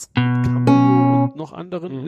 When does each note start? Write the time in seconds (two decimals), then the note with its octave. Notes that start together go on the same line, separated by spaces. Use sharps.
0.17 B2
0.67 C#4